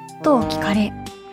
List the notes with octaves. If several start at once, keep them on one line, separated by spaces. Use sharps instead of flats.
D#3